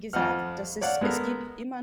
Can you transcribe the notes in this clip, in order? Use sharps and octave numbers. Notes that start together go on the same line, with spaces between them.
F2 F3 D#5 F#5 F6
C#5 D5 F5 F#5
G#3 B3 A4 A#4